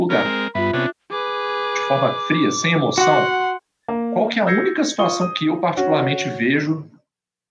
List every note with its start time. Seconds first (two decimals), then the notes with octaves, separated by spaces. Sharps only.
0.10 B3 C#4 A#4
0.25 G#3 C4
0.55 G2 B3 F4 E5 B5
0.73 C3 B3 C#4 D4
1.10 G#4 B4 D6
2.98 F#4 F#5 C6
3.88 A#3
4.46 E6 G6 G#6 A#6 C7 C#7
4.98 F4 C#6 D#6 G7
5.21 D#6
5.77 C#4 F#4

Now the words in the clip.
lugar. De forma fria, sem emoção, qual que é a única situação que eu particularmente vejo,